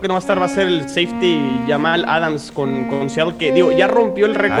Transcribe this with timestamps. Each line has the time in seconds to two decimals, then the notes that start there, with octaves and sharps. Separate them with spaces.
0.23 C#4
1.03 A#3
2.62 A#3
3.43 C4
4.21 C#4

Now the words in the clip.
que no va a estar, va a ser el safety Jamal Adams con, con Seattle, que digo, ya rompió el récord